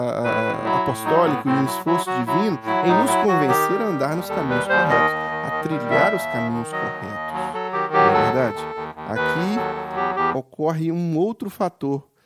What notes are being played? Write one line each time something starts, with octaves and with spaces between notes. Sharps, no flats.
A2 B4
A2
F#3 E4
A2
F#3 D#4
A2 B3
A2 C4
F#3 E4
F#3 E4
F#3 F#4
F#3 E4
A2
F#3 E4
A2 D#4
F#3 E4
F#3 F#4
D#3 G4
G3
G3
D#2
D#2 A4
G3 B4
D#2 C5
D#3 D#5
D#2
D#3
D#3
G3
D#2 E5
D#2
D#3
D#3
F#3 D#5
D#2
D#2
F#3
F#3 A4
D#3 G4
F#3 G4
D#2 A4
D#2
D#2
D#2
D#2
D#2 B4
F#3
D#2 A4
F#3
E2 G4
E2 G4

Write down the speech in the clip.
apostólico e um esforço divino em nos convencer a andar nos caminhos corretos, a trilhar os caminhos corretos não é verdade? Aqui ocorre um outro fator